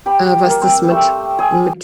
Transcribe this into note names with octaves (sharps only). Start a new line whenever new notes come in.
G4 G5 B5
A#3 A#4
C4
G3 A3 E6
G3 G#4 G5 G#5